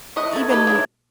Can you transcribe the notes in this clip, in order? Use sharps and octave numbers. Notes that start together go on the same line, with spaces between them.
E4 D#5 C#6 F#6
A3 B3 G#6 A6
D#4 G4 A4 B4 A5 D6 G#6
F#3 G#3 D4 E4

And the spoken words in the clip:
even